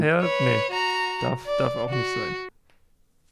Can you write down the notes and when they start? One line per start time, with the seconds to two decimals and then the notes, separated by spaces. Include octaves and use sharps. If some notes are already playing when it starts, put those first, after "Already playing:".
0.20 B4 C#5
0.70 F#4 A#5
1.46 D5
1.90 F#4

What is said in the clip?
daher, nee, darf, darf auch nicht sein.